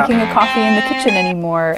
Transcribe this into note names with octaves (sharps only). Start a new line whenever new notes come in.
F2
C4
G#5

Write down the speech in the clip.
making a coffee in the kitchen anymore.